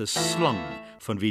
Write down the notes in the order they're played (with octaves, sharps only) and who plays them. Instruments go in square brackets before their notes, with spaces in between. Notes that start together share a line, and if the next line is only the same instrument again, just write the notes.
[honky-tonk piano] E3 F4 A#6 [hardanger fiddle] A3 E5